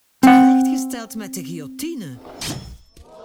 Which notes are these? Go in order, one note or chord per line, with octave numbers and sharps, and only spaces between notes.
C4 F#5